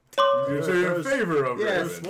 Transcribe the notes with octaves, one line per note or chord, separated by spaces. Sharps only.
C#5 C6 D6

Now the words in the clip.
You say in favor of yes, Raven.